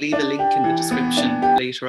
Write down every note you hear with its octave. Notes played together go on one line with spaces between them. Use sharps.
D4
G4
E3
B3
D4
G4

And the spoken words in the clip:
leave a link in the description later